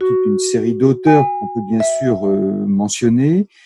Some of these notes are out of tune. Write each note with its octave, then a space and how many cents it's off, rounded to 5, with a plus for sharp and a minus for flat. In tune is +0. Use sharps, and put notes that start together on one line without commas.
F#4 +10
G#5 -30
E5 -5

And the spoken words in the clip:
toute une série d'auteurs qu'on peut bien sûr euh, mentionner.